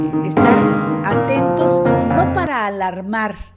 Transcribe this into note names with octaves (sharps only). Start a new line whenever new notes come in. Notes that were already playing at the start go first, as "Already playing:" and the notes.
Already playing: D#3
D#3
G2 G#3
A#3
G#3
D#3
D#3
A#2 A#3
F3
F3
F2 A#3
F2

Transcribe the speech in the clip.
estar atentos, no para alarmar,